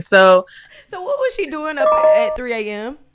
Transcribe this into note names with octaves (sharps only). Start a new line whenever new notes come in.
D#5
D6
A#5
A5
D#5